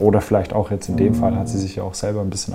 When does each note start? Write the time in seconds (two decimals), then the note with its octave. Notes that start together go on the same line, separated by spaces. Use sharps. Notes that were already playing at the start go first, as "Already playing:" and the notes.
0.87 A1 D#2 A#2 A#3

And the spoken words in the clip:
Oder vielleicht auch jetzt in dem Fall hat sie sich ja auch selber ein bisschen